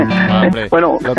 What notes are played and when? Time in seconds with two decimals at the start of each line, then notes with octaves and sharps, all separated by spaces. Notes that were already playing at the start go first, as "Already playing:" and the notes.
Already playing: A2
0.10 F#3 D5
0.28 F#3 C#5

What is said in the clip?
Ah, bueno,